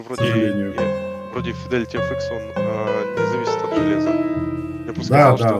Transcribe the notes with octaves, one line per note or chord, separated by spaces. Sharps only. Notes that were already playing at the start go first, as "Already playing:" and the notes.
F2 D3 G3 C#5
F2 D3 G3 C5
E2 C3 F3
E2 C3 F3 C#5
A2 E3 G3 C5
B4
A2 E3 G3 A#4
A4
E4
F2 C3 E3 D#4
E4
F2 C3 E3
F#2 D#3 F#3 B3